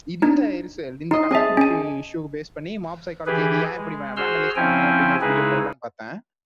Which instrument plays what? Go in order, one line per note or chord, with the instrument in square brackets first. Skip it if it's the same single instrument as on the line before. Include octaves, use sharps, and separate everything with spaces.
[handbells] D4 D#4
[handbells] D#4 [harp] D#5 C6
[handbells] C4 E5 [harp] G#4 D#5 A5
[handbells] C#4 G#5
[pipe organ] E3 G4 G#4 B4
G#3
F#4 G#4 C5 C6 E6 F6
F3 C4 C#4 E4 G5 G#5
C#3 G#3 D#4 E4 G#4 B4